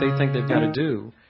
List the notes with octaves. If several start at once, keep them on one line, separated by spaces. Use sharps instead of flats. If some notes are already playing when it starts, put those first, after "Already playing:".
Already playing: C#3 C#4
D#3 D#4